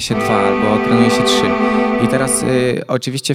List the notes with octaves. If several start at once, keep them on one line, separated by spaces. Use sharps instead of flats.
A3 B3 G4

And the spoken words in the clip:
się dwa albo trenuje się trzy. I teraz oczywiście